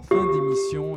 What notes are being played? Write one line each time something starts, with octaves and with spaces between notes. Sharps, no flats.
G4